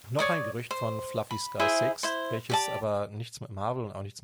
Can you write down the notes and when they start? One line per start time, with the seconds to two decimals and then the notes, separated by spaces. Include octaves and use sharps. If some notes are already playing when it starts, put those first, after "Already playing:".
0.19 C#5 D5 D#6
0.71 C5
1.31 B5
1.60 E4 G#4 C5 E5
2.03 E4 C5
2.50 G4 D5 A5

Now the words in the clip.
Noch ein Gerücht von Fluffy Sky 6, welches aber nichts mit Marvel und auch nichts